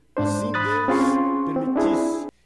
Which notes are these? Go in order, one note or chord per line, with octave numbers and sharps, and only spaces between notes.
G#2 D4 C5
B5 D#6 F#6 A6
C4 C#4 F4 G#4 C6 C#6
C4
D4 E4 G#4